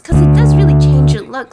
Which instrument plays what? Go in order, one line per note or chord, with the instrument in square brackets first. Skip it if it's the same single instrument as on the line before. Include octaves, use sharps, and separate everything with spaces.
[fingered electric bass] D2 D3